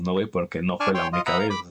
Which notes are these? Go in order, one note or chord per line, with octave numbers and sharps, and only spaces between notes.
D4 D5 G#5 A5 C#6 F6
C#5 G5 C6
F4 D#5
E5 F#5 A#5 B5 D#6
F5 A#5
B5 D6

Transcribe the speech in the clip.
¿no, güey? Porque no fue la única vez, o